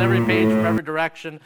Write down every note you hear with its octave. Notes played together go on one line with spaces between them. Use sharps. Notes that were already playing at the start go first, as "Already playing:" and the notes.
Already playing: A#2
A2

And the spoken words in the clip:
every page from every direction.